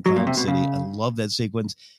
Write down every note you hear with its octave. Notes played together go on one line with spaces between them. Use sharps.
F#3
A#2
C3
B2
C#3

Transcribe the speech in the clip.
Cloud City. I love that sequence.